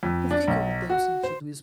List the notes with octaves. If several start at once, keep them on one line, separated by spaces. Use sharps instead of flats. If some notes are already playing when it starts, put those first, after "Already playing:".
F2
D4
B1
F#4
C5